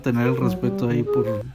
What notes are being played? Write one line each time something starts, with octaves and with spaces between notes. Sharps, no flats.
A#4
F#3
G3
D3
G#4
C5